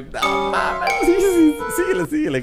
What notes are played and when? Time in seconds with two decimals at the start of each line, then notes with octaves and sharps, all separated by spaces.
0.22 G3 C#4 G4 D#6 C#7
0.55 F#3 E5 F5 C6
0.87 A#4 F5 G5 C#7
1.59 A4 B4